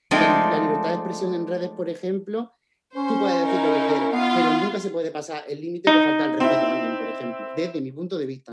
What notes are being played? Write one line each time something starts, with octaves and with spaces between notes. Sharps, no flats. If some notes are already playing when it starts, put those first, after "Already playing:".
F3 G#3 A3 C4 D4 D#4
C#4 C5
D#4 E4 A#4
B3 F4 F5
D#4
C4 E4